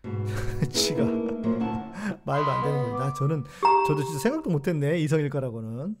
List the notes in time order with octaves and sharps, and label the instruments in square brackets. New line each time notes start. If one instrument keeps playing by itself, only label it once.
[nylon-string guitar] G#2 B2
B3 D#4 E4 G#4 B4
A3 A#3 D#4 E4 B4
A#2 F3 F#3 A#3
D2 D#3 E4 F#5 A5
[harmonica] D#5 B5 C6
B3
D6
[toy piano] G4 A#5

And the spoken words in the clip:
지가 말도 안 되는 소리. 나 저는 저도 진짜 생각도 못했네 이성일 거라고는.